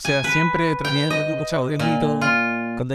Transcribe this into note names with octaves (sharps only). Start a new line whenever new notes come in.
G#5
B4
G5
D#5
A#2
F4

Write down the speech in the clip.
sea, siempre ¿Tenías algún grupo favorito cuando